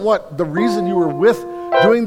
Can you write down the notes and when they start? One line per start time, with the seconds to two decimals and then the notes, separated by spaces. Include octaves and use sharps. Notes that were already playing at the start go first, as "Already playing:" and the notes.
0.57 F4
1.72 B4 C5 E5 G5